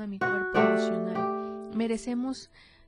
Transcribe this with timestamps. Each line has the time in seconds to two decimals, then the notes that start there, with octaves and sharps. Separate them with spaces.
0.21 F#4
0.54 A3 F#4 G4 D5
1.15 G4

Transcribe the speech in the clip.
a mi cuerpo emocional. Merecemos